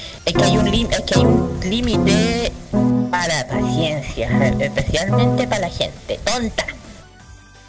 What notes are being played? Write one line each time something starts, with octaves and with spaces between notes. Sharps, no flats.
F2 C#3 F3 B3 F4
F2 C#3 F3 B3 F4
F2 C#3 F3 B3 F4
B2 G#3 B3
B2 G#3 B3
B2 G#3 B3
B2 G#3 B3